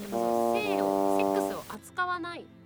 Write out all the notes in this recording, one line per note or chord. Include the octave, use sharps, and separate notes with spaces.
A#2
G2